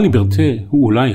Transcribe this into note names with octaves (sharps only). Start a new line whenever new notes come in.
G2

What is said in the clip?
ליברטה הוא אולי